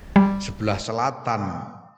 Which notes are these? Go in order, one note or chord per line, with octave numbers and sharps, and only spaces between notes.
G3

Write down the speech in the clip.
Sebelah selatan